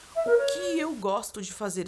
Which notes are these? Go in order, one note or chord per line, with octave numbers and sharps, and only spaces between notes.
E5
A#4
C#5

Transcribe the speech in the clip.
O que eu gosto de fazer?